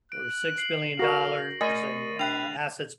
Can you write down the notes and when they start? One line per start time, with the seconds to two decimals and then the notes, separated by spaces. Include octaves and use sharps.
0.12 F#6 D7
0.58 C7 F#7
0.99 F#4 A#4 F5 A#6
1.61 A3 A#4 D#5 G#5 C#6 A6 D#7
2.19 D4 G5 B5 F#6 F7